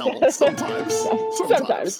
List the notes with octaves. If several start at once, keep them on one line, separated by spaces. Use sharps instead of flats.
C#5
F4
A4
F4
A4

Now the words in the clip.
well, sometimes, sometimes. sometimes.